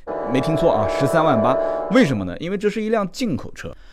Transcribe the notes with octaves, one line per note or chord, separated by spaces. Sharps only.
D#2 B2 D3 E3